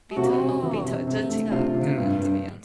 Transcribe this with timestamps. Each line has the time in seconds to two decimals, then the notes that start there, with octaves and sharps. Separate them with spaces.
0.16 C3 F#4
0.40 C3
0.63 E3
0.85 C3
1.07 C3
1.29 A3
1.52 C3 F4
1.75 C3
1.97 G2
2.19 G2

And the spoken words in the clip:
bitter 哦哦，bitter 就是情 怎么样嗯怎么样嗯。